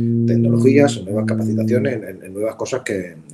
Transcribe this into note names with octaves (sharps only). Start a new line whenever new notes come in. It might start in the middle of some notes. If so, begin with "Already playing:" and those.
Already playing: A#2
A2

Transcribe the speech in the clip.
tecnologías, en nuevas capacitaciones, en, nuevas cosas que,